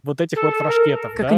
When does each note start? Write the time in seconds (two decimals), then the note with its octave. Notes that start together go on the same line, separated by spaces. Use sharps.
0.35 A4
0.50 A4
0.66 A#4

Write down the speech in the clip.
вот этих вот фрашкетов. Как да?